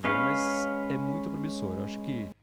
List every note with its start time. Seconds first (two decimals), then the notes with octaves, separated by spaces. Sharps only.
0.04 G#3 C#4 B4 C#5 F5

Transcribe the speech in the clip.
ver, mas é muito promissor. Eu acho que